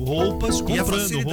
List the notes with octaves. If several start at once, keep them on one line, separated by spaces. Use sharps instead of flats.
F2 E3 B3 E4 A4
F2 E3 B3 E4 A4
F2 E3 B3 E4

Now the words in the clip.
roupas, E a comprando facilidade